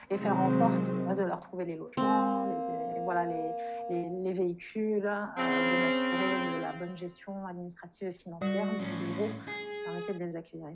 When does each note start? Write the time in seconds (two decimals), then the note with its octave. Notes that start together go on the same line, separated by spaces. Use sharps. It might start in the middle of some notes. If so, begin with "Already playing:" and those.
0.14 C3 D#3 F3 F#3 G#3 C4
1.97 A#3 C4
5.37 C#3 C4
8.42 G3 F#4
8.80 A2 C#4
9.48 G#4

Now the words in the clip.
et faire en sorte de leur trouver les logements, les, voilà, les, les, véhicules, de m'assurer de la bonne gestion administrative et financière du bureau qui permettait de les accueillir.